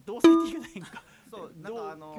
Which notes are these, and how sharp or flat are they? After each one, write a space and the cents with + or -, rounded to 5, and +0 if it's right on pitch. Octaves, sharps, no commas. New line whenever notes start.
E4 +0 D#6 -45